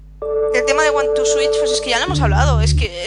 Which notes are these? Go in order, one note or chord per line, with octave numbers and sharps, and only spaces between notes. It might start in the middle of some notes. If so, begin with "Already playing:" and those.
A4 D5
D2 D3